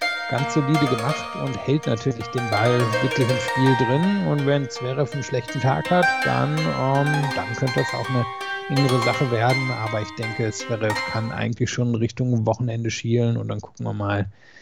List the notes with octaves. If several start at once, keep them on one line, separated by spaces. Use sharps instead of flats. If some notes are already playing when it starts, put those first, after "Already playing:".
D#4 F5
A#3
A#3 F5
D#5
C#5
A#3 D#5
A#3
A#3
A#3
G5
D#4 F5
D#5
C#5
D#4 C5
A#4
C#5
A#3 C5
A#5
G4 A#5
D#4
A#3
A#3
D#4
D#4
C4
G5
C4 G#5
C4 C6
G4
G5
G#5
A#5
G4 C6
G4 C6
A#5
C6
G4 C#6
G4
C4 C6
C#6
C6
C4
D#4 C6
D#4
G4 C6
C4
A#5
C4 C6